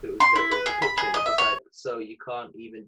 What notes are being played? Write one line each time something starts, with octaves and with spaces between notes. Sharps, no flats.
C6
E4
B4
G#4
B5
G#4
D#5
E5
C#5